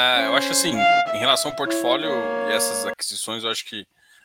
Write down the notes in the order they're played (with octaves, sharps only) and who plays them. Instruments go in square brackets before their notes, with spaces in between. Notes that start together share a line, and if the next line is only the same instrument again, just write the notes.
[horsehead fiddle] C#4 C5
F5
E5
E4 C#5
A#3 C#5